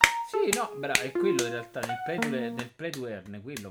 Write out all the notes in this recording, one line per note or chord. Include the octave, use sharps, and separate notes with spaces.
A#5
A4
G#4
F4
F#5
A#3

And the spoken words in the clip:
Sì, no, bravo, è quello in realtà nel play to, nel play to earn, quello